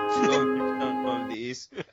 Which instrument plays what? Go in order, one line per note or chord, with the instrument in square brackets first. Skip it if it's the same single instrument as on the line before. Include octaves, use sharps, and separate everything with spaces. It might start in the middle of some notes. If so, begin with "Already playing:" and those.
Already playing: [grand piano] D#4 C5 [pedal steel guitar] G#4
[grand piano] C4
C4
C5
C4
C5